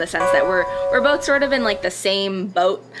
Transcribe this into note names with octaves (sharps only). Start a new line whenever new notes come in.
C#5 F#5 B5 D6